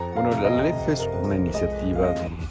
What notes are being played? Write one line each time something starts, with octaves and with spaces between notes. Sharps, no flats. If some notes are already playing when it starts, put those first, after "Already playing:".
Already playing: F2 A#5
F5
C3
D#5
C3
A#4
F2
A#4
G#3 D#5
C4 F5
D#5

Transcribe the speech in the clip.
Bueno, la ALEF es una iniciativa de